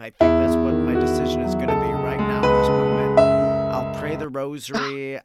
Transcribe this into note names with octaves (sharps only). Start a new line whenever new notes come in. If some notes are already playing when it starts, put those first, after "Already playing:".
E2 E4
E2
D#3
E2 F#4
E2
F#3
C#2 A4
C#2
G#3
C#2 B4
C#2
G#3
F#2 E5
F#2